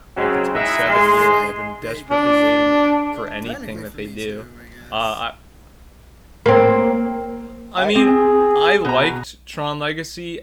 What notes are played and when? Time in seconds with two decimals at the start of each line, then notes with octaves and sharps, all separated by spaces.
0.17 C#3 F#3 G#3 C4
0.54 G#3 D#4 E4 D#5 E5 F#5
0.88 G#3 C6
2.11 D4
6.46 A#3 C4
7.95 C4 G#4
8.85 B2 A#5